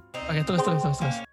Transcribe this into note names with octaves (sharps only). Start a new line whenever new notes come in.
C4 D#4
G#4 C5 G5 C6
A#3 C#4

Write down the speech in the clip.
Oke, terus, terus, terus, terus.